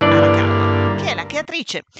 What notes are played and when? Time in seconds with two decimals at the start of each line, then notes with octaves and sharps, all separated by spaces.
0.01 G2 D3 E3 A#3 D4 D5